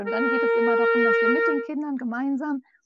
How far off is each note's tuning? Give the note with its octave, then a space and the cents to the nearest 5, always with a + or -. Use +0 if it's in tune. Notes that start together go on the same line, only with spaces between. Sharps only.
A#4 -15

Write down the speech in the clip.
Und dann geht es immer darum, dass wir mit den Kindern gemeinsam